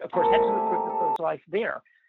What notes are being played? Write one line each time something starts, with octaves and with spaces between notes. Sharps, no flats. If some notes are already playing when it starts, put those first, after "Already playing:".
F3 F#3 A#3 C4
G#3
A3 D5 E5 G#5
E4 G4 G#5
A#5
A4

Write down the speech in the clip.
Of course, that doesn't prove that there's life there.